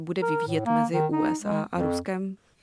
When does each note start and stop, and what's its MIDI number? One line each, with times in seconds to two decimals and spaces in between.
0.22 0.45 70
0.47 0.65 45
0.66 0.85 58
0.93 1.06 51
1.13 1.35 63
1.42 1.61 56
1.73 1.98 41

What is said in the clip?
bude vyvíjet mezi USA a Ruskem?